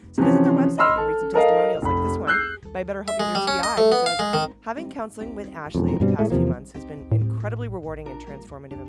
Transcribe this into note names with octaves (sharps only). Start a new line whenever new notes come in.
C3 E3 F3 C#4
D#5 B5 C6 E6 F6
A4
A4 A#4 D#5 F5
F1 B5
E6 F#6 G6 C7
E5
G#3
G3
C#4
D#5
A3
B3
F5
G#3
D#3
E1 F2
G2 B2 G3 C4
A2 G#3 A3
E2 C3 F3 A#3
A2